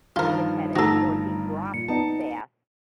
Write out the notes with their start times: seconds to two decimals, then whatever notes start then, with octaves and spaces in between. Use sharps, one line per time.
0.16 G2 D#3 F3 F4 A#4
0.76 G1 A3 D#4 F#4 A4 A#5
1.74 A#2 C#7
1.88 B3 D#4 D5 A5